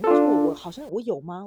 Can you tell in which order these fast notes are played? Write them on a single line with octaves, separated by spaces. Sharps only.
A4 F4 D4